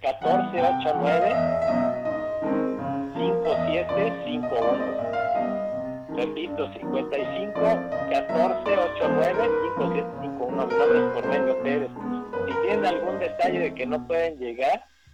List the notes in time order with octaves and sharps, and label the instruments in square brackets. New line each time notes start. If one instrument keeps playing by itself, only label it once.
[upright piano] E3 G3 B3 F#5
C3 G5
F#5
F3 A#3
F5
D#5
E2 E5
E5
B2 F#3 D#5
G#2 D#5
D#3 G#3 C4
C#3
F3 A#3
E5
E2 D#5
C#3 F3 D5
B2
D#5
G#3 C4 D5
D#5
A#2 E5
F5
E5
G3 B3 D#5
C3
D#3 G#3
G2
D#3 F#3 B3
C#3 D#5
F3 A3 C4 D5
C#3 D#5
F#3 B3 E5
G#2 D5
E3 G#3 B3 C5
A#4
G#2 B4
F3 A#3
C#3
F#3 A3
A#4
B4
B2 C5
F#3 A3 C4 C5
B2
G#3 B3
F#2 B4
A#4
D#3 G#3 B4
C5
G2 D#5
E3 A3 C4
B2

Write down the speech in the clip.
1489 5751. Repito, 55 1489 5751. Mi nombre es Cornelio Pérez. Si tienen algún detalle de que no pueden llegar,